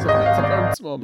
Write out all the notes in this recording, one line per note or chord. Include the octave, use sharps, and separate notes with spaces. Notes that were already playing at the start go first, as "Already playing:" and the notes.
Already playing: G#1
D#5
G#1
F5
G#1
D5